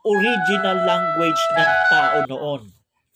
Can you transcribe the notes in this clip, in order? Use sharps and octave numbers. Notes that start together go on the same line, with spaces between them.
G#5
F#5
F#5
E5
E5
G#5
F#5
F#5
E5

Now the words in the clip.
original language ng tao noon